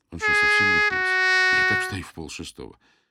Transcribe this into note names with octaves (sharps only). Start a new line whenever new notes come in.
G#4
F#4